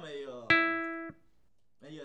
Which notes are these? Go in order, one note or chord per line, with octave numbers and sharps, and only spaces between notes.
E4